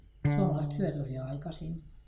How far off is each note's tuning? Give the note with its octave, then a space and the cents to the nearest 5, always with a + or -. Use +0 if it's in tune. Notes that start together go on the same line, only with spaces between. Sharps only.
D3 -25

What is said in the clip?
suomalaiset syö tosiaan aikaisin,